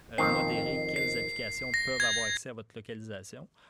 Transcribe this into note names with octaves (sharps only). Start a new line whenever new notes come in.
F2 D#3 C4 C7
C7
A#6
G#6